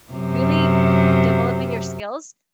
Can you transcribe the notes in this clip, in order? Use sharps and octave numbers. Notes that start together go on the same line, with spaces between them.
F#2 C3